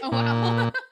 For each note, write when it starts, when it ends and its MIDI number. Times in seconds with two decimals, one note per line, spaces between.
0.12 0.69 46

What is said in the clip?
oh wow.